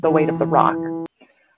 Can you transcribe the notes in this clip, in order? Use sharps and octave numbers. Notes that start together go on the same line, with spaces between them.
E3
E3
E3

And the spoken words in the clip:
the weight of the rock.